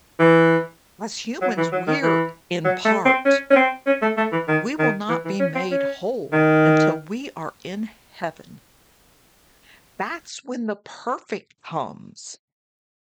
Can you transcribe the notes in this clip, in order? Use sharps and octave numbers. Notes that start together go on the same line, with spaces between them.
E3
F#3
E3
F#3
D#3
E3
F#3
A3
C4
C#4
C#4
C4
C#4
A3
A3
E3
D#3
D#3
E3
E3
C#4
C4
C#4
D#3